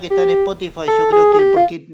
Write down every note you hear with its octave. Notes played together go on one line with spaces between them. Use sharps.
G4
A4
G#4
G#4
G4
F4